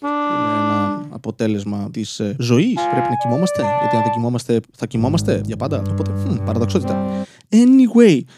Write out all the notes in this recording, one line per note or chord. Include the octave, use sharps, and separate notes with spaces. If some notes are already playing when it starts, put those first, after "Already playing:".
D4
F4 G#5
D5
A5
G#1
G2
G2
G3 C4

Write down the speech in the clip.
Είναι ένα αποτέλεσμα της ε, ζωής. Πρέπει να κοιμόμαστε, γιατί αν δεν κοιμόμαστε, θα κοιμόμαστε για πάντα. Οπότε, hm, παραδοξότητα. Anyway,